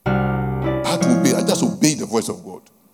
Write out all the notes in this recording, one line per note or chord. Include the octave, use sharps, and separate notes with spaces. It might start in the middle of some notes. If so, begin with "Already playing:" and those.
C2 C3 D4 F#4 F6
C#4 E4 D5
F3 G#3 F4 C#5